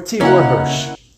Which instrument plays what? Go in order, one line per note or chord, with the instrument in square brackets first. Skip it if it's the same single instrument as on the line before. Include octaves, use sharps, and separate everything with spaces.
[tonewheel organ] C#3 [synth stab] A#3 E4 F#5 [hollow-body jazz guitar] C#4 [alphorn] D#4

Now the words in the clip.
Tibor Hirsch.